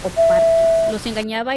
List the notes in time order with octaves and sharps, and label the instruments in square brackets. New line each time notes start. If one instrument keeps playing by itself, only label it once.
[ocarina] E5